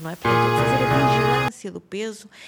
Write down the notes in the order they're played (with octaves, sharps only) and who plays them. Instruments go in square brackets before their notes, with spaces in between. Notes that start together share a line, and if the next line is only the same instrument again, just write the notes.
[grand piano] A#2 [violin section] G#4
[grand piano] C2
C2